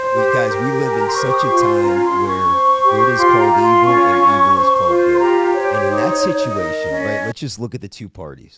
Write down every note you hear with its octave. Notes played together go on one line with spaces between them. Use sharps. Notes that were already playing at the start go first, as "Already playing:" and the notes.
Already playing: C5
G4
A#4
G4
G#5
A#5
C6
C5 C#6
D#6
C#6
F4
C6
C#4 A#5
C6
C#4
C#6
C5
G4
F4 C6
A#5
F4
C6
C#4 C#6
C#4
C5
F4
C6
G4 A#5
C5 C#5
D#4
D#4
A#4 D#5
C#4